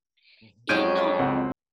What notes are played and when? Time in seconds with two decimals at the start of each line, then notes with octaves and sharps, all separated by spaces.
0.69 F2 F#3 G#3 C#4 G6 D7 D#7
1.19 C#2 C4 F#5